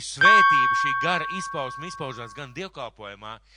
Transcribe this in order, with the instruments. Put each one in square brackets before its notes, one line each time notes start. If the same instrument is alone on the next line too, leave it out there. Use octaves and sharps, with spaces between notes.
[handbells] C#6 G6